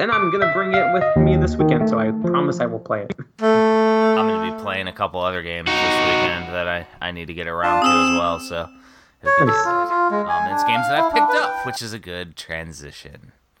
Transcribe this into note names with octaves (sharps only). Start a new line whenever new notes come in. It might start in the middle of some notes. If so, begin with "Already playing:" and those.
D6
E5
F5
D#5
D#2
D#3
A3
F3
A3
D#4 F#4
D4 F4 A5
C4 G#4 D#6 E6 E7
C#5
A4
F4
F4
G#3
G#5
D4
F5
E4
D4
B4
G5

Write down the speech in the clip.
And I'm gonna bring it with me this weekend, so I promise I will play it. I'm going to be playing a couple other games this weekend that I, I need to get around to as well, so it'll be Nice. good. Um, it's games that I've picked up, which is a good transition.